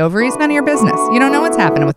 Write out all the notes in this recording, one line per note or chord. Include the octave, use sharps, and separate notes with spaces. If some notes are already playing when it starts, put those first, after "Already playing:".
A3 D4 F#4 B4
A3 D4 F#4 B4
B3 E4 A4 E5